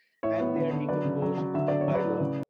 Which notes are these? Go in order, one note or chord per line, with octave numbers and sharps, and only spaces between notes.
A2 C#5 E5
B3
D3
D3
F#3 B4 D5
C#3
F#3
F#3
D3 E5
D3 D5
C#5
F#3
B4 D5
A2
C#3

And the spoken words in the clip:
and they are decomposed by the